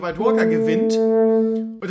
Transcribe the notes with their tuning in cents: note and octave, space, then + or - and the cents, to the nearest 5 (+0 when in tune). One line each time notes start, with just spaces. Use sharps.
A3 +25